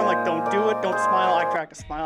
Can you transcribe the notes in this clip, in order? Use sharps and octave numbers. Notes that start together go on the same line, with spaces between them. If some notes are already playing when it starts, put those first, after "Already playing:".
Already playing: A#2 G#3 G#4 C5
A#4 D5
G#4 C5